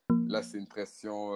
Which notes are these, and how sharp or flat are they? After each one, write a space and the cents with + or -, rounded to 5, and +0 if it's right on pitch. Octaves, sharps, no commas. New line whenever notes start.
F3 +0 A#3 +0